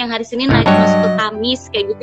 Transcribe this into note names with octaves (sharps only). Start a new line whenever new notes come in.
C#2 A2
G2 F#3 C#5 D#5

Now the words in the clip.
Yang hari Senin masuk ke Kamis kayak gitu.